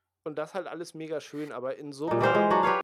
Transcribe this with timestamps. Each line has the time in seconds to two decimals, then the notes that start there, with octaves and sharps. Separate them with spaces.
2.07 A#2 D#4
2.21 E3 G4 C5 F5
2.35 G#3
2.51 F#3 D4 F#4
2.63 G4 B4 C#5 F5